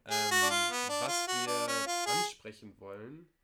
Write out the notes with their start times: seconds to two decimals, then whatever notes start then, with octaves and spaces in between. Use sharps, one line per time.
0.11 G#4
0.31 F#4
0.43 D4
0.50 F4
0.70 B3
0.89 D4
1.08 F4
1.27 F#4
1.47 D4
1.67 C#4
1.87 F4
2.06 G#4